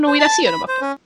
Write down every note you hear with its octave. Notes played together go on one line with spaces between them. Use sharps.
C5
A5
B5
C5
C#4